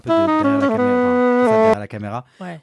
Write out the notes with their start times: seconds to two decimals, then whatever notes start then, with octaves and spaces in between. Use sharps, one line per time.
0.09 E4
0.27 D#4
0.44 C#4
0.61 C#4
0.69 A3
0.78 B3
1.47 A3